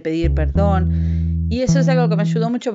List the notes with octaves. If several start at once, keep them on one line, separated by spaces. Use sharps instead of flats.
C#2
E2
E3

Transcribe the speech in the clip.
pedir perdón, y eso es algo que me ayudó mucho